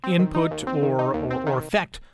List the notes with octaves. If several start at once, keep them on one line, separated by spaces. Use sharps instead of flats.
C4
D#3
D#4
D#2
C4
D#3
D#4
D#2
C4
D#3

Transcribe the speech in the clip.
input or, or, or affect